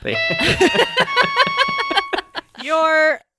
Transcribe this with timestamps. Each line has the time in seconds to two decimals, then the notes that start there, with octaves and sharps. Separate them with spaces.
0.11 E5
0.57 A#5
1.08 C#6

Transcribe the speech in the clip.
They- Your